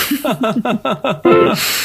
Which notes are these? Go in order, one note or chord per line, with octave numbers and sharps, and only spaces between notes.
F4 A4 C5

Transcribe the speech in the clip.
oh